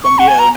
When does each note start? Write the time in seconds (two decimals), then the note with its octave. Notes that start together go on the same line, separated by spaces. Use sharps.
0.04 C#6
0.19 F#5
0.28 G#5
0.39 A#5